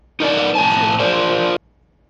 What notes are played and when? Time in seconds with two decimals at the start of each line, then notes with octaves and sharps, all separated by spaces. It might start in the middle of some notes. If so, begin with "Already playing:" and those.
0.20 D#4 A#4 D5
0.55 A2 G#5 A5
1.00 F4 A#4 C5 D5